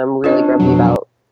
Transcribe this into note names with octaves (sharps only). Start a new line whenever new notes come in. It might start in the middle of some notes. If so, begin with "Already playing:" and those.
C#4 D4 F4 B4 D#5
F2 B2 F#3